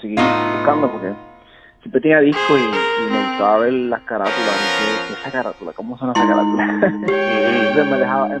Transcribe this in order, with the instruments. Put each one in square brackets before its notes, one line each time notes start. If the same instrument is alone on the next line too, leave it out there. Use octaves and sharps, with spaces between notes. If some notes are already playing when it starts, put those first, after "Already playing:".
[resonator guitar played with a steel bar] A2 B3 D#4 F4
[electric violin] G#4 C5
A#4
C4
[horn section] F3 B3 C#4 F4 A#4
[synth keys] G#3 D#4 [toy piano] E4 C6
[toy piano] G4 [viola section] C#5 G5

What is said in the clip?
seguir buscando porque siempre tenía discos y, y me gustaba ver las carátulas y qué qué esa carátula cómo son esa carátula Ujú. entonces me dejaba él